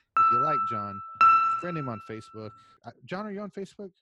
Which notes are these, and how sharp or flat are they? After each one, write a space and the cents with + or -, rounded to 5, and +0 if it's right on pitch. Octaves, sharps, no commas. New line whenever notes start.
E6 +10
E6 +20